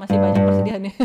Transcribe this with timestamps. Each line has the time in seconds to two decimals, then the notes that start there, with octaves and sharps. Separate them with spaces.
0.10 G2
0.35 G2